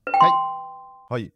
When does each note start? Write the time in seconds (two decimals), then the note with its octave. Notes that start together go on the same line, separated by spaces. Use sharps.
0.07 B4
0.14 G5
0.21 C6